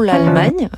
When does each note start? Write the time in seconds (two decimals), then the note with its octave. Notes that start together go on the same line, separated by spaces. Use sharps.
0.12 E3 C#4
0.27 D3 F3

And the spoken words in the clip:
l'Allemagne